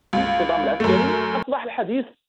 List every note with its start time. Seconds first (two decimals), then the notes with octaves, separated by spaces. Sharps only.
0.13 C#2
0.80 F#2 A3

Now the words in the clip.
الاصطدام العسكري أصبح الحديث